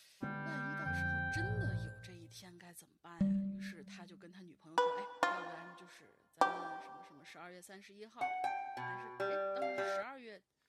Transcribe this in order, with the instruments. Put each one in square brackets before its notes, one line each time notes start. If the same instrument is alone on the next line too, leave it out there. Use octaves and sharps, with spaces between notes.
[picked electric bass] D3 G#3 B3 [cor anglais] G3
[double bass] F2 [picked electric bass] D3 [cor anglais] G5
[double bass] A#1 [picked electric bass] G#2
[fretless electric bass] G3
[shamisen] B4
F4
G4
[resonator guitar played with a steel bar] F#5
G5
B2
G3
F5
G3